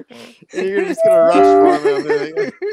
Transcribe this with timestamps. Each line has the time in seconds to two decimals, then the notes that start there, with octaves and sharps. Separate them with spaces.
0.98 E5
1.35 D4 G4 F5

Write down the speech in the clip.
and You're just gonna rush for me." Like,